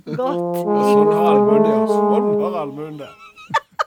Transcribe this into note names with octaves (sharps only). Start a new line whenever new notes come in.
F3
G#3
G#3
A3
G#3